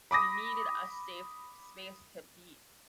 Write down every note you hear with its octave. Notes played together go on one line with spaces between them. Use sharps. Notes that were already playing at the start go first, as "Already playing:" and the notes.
B5 D6 D#6 A#6